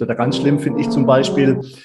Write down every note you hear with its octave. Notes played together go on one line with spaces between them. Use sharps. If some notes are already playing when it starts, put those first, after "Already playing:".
E3 F3 G3 C4 A#4 B4
C#3 E3 A3 A#3
F#3 G#3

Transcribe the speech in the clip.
Oder ganz schlimm finde ich zum Beispiel,